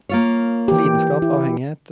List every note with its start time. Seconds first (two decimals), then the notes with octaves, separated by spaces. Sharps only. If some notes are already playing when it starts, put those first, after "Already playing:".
0.09 A#3 F4 C#5
0.68 E3 G4
1.22 E4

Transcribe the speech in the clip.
lidenskap, avhengighet.